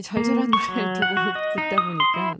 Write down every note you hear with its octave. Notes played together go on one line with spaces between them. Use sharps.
A#3
C#6
F#3
F#5
F#4
D#5
D#4
D#6
C6
E4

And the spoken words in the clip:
절절한 노래를 두고 듣다 보니까,